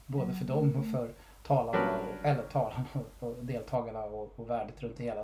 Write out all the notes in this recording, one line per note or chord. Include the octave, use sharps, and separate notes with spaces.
F#3
A3
A#4
A3
F#3 G3 C#4 D4 A#4 B4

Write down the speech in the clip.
Både för dem och för talarna, och, eller talarna och deltagarna och, och värdet runt det hela.